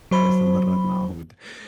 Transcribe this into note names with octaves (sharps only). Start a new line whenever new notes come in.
F#3 C5 B5